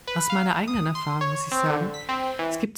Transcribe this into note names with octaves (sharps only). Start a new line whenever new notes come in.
B4
F5
D#6
C6
C#5
C4
D3
B6
C4
E3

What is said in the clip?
Aus meiner eigenen Erfahrung muss ich sagen, es gibt